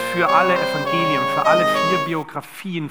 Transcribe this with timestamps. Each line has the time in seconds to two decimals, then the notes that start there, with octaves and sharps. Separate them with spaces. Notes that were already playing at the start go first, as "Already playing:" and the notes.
Already playing: A#2 C5
0.26 C3 G3 C#5
0.55 C5
0.84 C#3 G3 C#5
1.44 C3 D#3 G#3 D#5
1.73 C#5